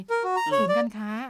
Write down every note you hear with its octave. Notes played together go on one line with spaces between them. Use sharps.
A#4
F#4
A#5
C#5
D5